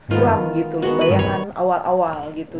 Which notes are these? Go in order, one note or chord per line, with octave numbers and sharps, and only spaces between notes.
D#3 G#3 B3 F4
D#3 G#3 B3 F#4
B4
C#5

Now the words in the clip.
Suram gitu loh. Bayangan awal-awal gitu.